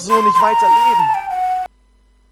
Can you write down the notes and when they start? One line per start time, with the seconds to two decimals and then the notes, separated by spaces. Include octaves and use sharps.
0.11 C6
0.34 C6
0.41 A#5
1.00 A5
1.14 G5
1.30 F#5